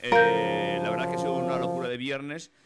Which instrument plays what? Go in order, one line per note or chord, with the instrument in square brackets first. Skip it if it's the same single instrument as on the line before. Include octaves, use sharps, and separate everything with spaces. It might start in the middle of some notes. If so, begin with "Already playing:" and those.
[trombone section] F#2 C#3 F3 [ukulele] A#4 [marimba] F5 G6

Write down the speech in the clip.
Eh, La verdad es que ha sido una locura de viernes.